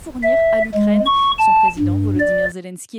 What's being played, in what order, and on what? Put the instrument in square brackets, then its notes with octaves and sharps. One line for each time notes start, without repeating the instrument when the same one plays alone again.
[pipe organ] E5
G#3
C#6
A5
G2
D5